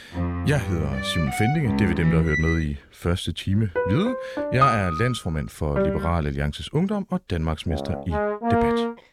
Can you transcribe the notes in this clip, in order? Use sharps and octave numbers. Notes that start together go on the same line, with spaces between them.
F2
G2
D5
F#5
C#2
E3
B6
B4
C5
D4
D#6
G3
C#2
G#3
A#3